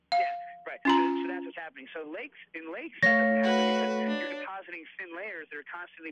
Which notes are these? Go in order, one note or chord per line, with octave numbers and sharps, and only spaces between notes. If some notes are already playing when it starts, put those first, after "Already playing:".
F5
C#4 F4 A#5
A3 C#5 F5 A#6
F#4 B4
D4